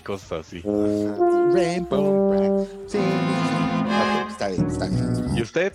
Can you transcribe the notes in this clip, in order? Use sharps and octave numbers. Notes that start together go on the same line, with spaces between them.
G#2
F4
G3
A2 E3 A3 B3 C4 F4
G#3 A3 F#4 G#4 C5 D5
D#1 D#3 F#3 D4
A#1 B2
C#2 G2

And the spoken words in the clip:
cosas así. para- Rainbow Bright. Ok, está bien, está bien. ¿Y usted?